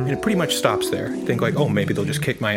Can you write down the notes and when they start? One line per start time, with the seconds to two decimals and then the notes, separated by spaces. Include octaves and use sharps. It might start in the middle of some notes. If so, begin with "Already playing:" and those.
Already playing: F#4 A4
0.09 E4
0.28 B3
0.48 D4
0.67 F#4
0.86 E4
1.05 C4
1.15 G3
1.24 F#3
1.36 D3
1.44 E3
1.62 D3
1.81 E3
2.01 D3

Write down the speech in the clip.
and it pretty much stops there you think like oh maybe they'll just kick my